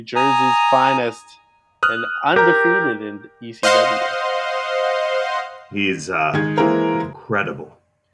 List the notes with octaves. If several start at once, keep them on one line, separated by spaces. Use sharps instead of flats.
G#5 A#5 D#6
D#6 F6 F#6
G4 A#4 A#5
C5 D#5 F5 F#5 C6
D#3 G#3 G#4 G#6
E3 G#3 A#3 E4 A#4 C5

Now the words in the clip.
Jersey's finest, and undefeated in ECW. He's uh, incredible.